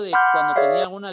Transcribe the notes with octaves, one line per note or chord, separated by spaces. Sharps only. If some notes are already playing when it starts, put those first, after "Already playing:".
F#5 B5 C6 D6 F6 G6
G#4 C#5 D5 E5 F5